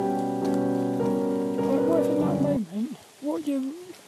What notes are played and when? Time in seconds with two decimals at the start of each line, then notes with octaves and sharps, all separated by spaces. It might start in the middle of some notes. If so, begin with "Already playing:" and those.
Already playing: B2 G3 C#4 G4
0.41 B2 G3 C#4
1.00 B2 G3 C#4 A#4
1.58 B2 G3 C#4 A#4
1.78 B4
1.97 D5
2.17 F#2 D3 G3 C#4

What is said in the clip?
like, what if in that moment, what you,